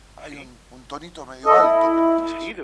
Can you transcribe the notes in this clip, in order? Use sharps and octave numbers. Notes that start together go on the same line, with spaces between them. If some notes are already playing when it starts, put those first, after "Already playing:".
A4 D#5
E4